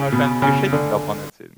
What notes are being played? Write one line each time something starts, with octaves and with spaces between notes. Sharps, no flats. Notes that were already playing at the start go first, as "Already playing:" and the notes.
Already playing: C#3
B2
C#3
D3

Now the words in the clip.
wahrscheinlich Geschichten davon erzählen